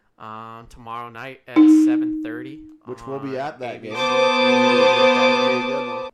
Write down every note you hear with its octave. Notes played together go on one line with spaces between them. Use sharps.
D#4
B3 B4 C5 A5 D6 D#6